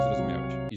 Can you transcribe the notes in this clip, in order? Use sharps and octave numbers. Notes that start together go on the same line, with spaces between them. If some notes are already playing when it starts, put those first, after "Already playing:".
Already playing: C2 C#5 F5
C3
F#3